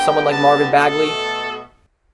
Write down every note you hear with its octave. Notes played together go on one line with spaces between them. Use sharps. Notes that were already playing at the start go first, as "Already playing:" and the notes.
Already playing: D3 G3 B3 G5
A5
B2 A3 A4